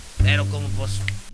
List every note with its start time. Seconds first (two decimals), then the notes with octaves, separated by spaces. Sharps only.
0.20 G2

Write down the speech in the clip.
Pero como pues,